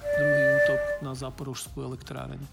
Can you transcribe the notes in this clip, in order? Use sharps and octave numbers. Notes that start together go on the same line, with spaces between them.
D5